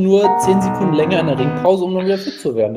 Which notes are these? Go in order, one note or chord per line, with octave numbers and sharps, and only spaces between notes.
A#3 F#5 A#5
B1
B1
D#3
G#1
G#1
B3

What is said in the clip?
du nur 10 Sekunden länger in der Ringpause, um dann wieder fit zu werden.